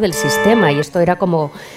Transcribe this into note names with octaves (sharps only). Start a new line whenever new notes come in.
G#3 A4 D5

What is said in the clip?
Del sistema y esto era como,